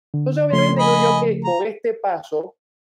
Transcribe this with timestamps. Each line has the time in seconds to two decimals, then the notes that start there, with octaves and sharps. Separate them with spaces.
0.14 D3
0.53 C#3 F3 A3 C6
0.79 D#5 G#5 B5
1.44 A#5